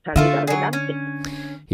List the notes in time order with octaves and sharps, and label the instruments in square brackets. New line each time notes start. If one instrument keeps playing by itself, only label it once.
[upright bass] D3 [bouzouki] A3 F4 E5
[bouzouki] F#3 G#4
C#4